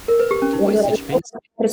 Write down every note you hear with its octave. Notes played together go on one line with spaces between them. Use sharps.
A#4
B4
G4
C#4
D#4